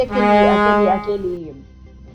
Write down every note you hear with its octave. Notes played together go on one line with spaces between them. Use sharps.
G#3